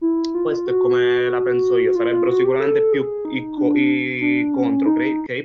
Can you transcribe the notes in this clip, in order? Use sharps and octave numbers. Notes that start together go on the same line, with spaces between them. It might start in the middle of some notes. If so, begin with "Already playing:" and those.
E4
F4
F#4
F4
F4
F#4
G4
A4
G#4
D#4
D4
D4
C#4
D#4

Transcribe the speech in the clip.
Questo è come la penso io, sarebbero sicuramente più i, co- i contro che i